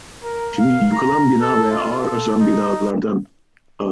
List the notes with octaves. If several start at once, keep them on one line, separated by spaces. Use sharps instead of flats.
A#4
F5
A#5
A4
F4
A4
D#4